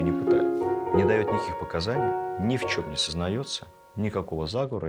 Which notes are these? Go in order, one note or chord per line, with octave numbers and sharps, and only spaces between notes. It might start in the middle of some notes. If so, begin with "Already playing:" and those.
Already playing: C#4 F4
F4 G#4
F#4 A#4
A#4
G#4 B4
A#4 C#5
F#4 A#4
A#4 C#5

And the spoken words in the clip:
и не пытали, не дает никаких показаний, ни в чем не сознается, никакого заговора,